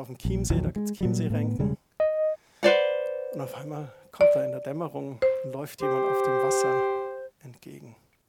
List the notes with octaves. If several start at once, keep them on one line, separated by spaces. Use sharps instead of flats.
A#1
A#1 E2 D#3 F#3
G#3
A#2 F#3 G3
A2 A#3 B3
E1 C#3 G3 G#3
D#5
B4 C5 D5 F#5
D5
C5
G4 C5